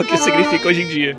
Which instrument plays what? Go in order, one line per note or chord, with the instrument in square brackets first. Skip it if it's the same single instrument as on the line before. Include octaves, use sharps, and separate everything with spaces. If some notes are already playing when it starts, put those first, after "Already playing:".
Already playing: [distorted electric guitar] A4
[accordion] E4
D4
[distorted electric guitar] A#4